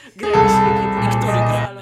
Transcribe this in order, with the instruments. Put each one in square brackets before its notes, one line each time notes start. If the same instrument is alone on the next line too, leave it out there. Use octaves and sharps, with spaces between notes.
[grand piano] G#4
C2 A4
C2
A#2
A#2 D#5
D#5